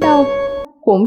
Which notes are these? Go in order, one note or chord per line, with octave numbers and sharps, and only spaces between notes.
C#5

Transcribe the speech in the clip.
đâu cũng